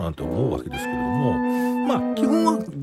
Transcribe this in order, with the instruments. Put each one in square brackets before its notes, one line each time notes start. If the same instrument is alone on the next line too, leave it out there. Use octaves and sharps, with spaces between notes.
[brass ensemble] B1
B3
A3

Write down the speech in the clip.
なんて思うわけですけれどもまあ基本は